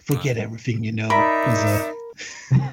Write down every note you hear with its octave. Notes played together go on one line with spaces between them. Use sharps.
D#4 A#4 D5 E5 B5